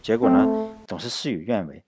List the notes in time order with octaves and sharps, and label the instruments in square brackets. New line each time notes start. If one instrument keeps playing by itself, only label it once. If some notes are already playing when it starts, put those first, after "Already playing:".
[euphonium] A3 [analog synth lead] C4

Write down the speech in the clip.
结果呢，总是事与愿违。